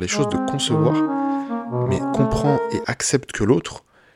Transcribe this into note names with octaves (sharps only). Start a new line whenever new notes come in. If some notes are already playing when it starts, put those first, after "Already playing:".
G#3
C4
D#3
D#4
C#4
A#3
B2
C3
C#4
A3
A#4